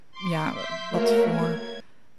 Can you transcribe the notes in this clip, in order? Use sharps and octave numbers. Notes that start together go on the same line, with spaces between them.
C6 D6
E5 C6 G6 B6
A3 A#3 F#4 A#4 C#5 E5
G#6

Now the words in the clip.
ja, wat voor